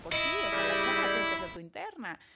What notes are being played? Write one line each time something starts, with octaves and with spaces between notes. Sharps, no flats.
E4 D#5
C#3 G3